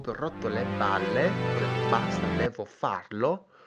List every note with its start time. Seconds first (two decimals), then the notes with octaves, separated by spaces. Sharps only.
0.22 G2 F3
0.65 B4
1.08 B2 G3 A4
1.51 G4
1.93 E2 D3 F3 E4